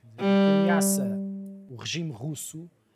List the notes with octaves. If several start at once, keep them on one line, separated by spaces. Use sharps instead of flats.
G3